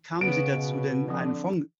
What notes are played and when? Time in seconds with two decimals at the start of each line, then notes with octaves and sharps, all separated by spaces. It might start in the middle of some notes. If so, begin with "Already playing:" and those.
0.21 C#3 B3 D7
0.53 B2
1.09 D3 F3 C4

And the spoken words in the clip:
kamen Sie dazu, denn einen Fonds